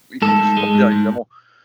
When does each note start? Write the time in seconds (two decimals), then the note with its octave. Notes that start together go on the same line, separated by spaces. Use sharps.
0.22 G#2 A4
0.40 G#2
0.57 G#3
0.75 G#2
0.92 G#2